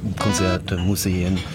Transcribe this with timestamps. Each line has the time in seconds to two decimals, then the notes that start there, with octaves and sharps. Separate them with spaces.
0.20 C#4
0.29 B3
0.38 E4